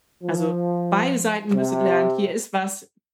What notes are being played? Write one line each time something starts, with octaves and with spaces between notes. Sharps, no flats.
F3
C3